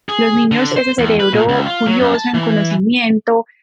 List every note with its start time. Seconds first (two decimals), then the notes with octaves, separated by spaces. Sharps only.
0.09 G#4
0.52 D3
0.76 C5
0.99 E2
1.20 B4
1.33 A#2
1.49 C#2
1.66 F4
1.87 F#3
1.99 F#2
2.15 A5
2.34 E3